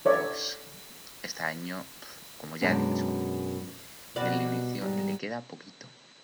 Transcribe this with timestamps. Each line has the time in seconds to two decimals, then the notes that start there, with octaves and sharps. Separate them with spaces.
0.05 A4 C#5 D5 E5
2.62 F#2 B2 G#3 D4
4.16 B2 G3 F#4 D5
4.81 G#2 G3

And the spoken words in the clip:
pues este año, como ya he dicho, en el inicio le queda poquito.